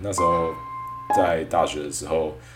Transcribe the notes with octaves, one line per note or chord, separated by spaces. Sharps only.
C6
G#5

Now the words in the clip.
那时候在大学的时候，